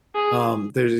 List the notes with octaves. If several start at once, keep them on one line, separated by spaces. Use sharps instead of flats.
G#4